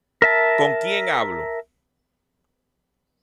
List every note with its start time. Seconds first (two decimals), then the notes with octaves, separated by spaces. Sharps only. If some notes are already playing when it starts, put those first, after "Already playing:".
0.22 A#4 E5 A5